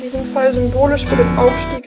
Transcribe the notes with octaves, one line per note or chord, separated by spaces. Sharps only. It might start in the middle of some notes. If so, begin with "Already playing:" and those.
G#3 B3 E4
G1 F2
F#2 D3 F3 D5
E4 G4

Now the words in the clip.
diesem Fall symbolisch für den Aufstieg